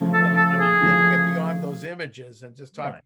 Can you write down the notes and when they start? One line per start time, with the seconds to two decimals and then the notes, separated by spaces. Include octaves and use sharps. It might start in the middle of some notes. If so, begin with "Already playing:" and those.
Already playing: C#3 F3 A3
0.13 A4
0.36 A4
0.59 G#4
0.81 C#3 F3 A3